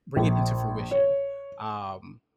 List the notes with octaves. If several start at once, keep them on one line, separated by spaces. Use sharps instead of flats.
A#1
C#5